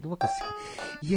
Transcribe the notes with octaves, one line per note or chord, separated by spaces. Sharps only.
G5
G#4
D4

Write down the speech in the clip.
não vai conseguir. E